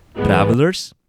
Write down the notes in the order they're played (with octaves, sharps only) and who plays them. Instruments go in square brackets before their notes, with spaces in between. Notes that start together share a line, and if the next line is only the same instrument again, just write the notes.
[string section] G#1 G#2 E3 G#3 B3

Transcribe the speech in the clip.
travelers